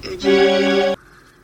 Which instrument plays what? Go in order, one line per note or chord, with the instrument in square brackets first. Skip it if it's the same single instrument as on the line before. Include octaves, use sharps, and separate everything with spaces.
[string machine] G3 C#4 G4 C#5 F#5 G#6